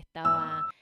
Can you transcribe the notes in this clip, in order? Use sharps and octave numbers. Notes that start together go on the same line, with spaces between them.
E6